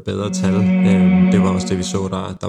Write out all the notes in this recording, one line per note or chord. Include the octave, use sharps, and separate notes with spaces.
F#3 A#3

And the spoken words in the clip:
bedre tal. Øh, det var også det, vi så, der, der